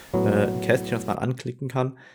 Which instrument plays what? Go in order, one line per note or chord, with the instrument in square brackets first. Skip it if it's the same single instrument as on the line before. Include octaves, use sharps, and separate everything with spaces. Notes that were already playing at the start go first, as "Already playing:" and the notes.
[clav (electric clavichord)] A2 F#3 B3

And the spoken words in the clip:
äh, ein Kästchen, das man anklicken kann,